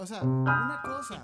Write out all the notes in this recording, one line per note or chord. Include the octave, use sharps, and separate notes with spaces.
C3
G#5 B5 D#6 F6 G6
D6